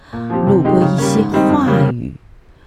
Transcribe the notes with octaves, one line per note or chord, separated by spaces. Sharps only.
A#2
F3 C4 G4
C3
D#3 G#3 D#4 G4
C#3
G3 A#3 C#4
G#2
D#3 G3 C4 D#4
F2
C#3 G3 A#3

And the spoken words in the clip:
路过一些话语，